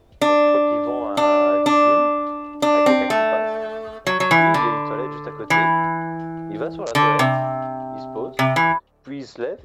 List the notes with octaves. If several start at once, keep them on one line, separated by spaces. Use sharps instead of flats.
D4
D4
D4
D4
C4
A3
F#3
F#3
E3
D3
E3
D3
C3
C3
E3